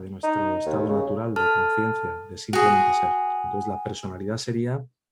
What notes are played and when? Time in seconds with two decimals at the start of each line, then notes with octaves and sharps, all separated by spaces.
0.23 D#4
0.66 D#2
0.89 C#3
1.36 A4 A5 F6
2.53 F#4 G#4